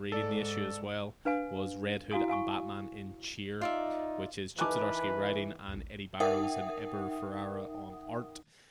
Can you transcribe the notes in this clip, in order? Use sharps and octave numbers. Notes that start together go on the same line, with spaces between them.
G#2 A4 D5
D4 B4 F5 G#5
E4 F#4 F5 G#5 D#6
F5 G#5 C#6
D#4 F4 D5 E5
E3 D#4 A#4 B4 G#5 A5 D6 F#6
D#4 A#4 E5 F#5 G5 D#6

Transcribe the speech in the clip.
reading the issue as well was Red Hood and Batman in Cheer, which is Chip Zdarsky writing and Eddy Barrows and Eber Ferreira on art.